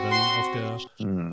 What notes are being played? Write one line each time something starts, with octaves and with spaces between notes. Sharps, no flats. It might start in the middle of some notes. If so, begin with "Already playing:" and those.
Already playing: C4 F#4
C6